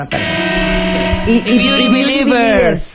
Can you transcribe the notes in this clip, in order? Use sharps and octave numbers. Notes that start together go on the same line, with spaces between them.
F#3 D#4 E4
G3 D#5